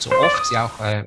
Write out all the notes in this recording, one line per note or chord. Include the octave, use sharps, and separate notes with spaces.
C5
D5
D#6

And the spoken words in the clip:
so oft sie auch äh,